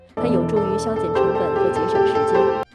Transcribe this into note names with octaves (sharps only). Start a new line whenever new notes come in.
E1 E2 E3 A4 D5
A4
A4
G4 C5
A4
G4
A4
G4
A4
G4 C5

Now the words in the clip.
它有助于削减成本和节省时间。